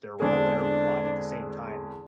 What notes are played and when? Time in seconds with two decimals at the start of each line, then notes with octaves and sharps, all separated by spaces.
0.19 E2 D3 G#3 C4 D4 G#4
0.62 D4